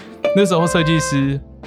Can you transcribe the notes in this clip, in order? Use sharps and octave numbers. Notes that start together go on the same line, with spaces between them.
D5
C5